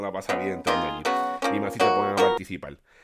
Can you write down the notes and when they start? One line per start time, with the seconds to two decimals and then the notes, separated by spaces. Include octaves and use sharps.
0.29 C#3 G#3 B3
0.67 D#3 A#3 F4 G#4
1.05 C#3 F#3 B3 F#4
1.42 F3 A#3 C#4
1.80 F#3 A#3 D#4 F#4
2.17 F3 B3 F#4 A#4